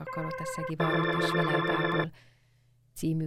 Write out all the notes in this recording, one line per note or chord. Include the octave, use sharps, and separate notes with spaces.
C5
E3 F4 A4 C5 D5 A6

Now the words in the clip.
a Kalotaszegi varrotas világából című